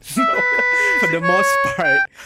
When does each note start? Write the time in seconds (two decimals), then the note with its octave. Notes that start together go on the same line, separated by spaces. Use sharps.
0.18 E5
0.35 B4
1.23 C#5
1.84 G5